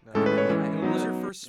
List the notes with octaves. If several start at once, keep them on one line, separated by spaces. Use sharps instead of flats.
A2 G#3 C#4 A4
B4
C#5
E3 G#3 C#4 E4
F#3 B3 D#4